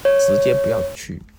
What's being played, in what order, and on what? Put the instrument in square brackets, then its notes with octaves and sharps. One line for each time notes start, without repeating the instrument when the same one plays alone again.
[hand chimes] C#5